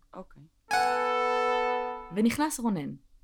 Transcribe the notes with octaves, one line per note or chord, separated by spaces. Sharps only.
B3 A4 F#5 G#5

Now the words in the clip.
אוקיי. ונכנס רונן.